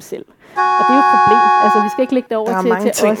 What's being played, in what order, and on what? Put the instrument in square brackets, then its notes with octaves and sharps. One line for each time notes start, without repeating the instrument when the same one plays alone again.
[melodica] F#4 [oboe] G#5